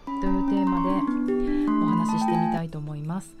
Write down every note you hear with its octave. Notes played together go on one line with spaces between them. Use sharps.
C#4 B5
C#4 A#5
C#4
A#5
C#4 C6
C#6
D4
B3
G4
D4
A3 C6
A3 B5
A3 A5
G5
F4
G#5